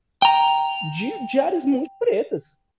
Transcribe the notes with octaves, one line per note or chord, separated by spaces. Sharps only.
G5 A#5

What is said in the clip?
de, de áreas muito pretas.